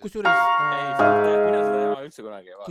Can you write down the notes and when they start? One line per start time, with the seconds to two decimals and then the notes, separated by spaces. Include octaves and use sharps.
0.25 F5 A#5 C#6
0.99 G#2 G#4 E5 F5